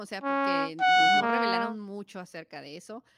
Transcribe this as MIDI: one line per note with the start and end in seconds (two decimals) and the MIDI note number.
0.24 0.64 61
0.81 1.19 78
1.22 1.70 58